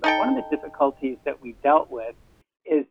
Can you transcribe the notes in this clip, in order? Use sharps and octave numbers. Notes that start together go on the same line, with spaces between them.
D#4 A4 G5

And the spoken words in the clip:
but one of the difficulties that we dealt with is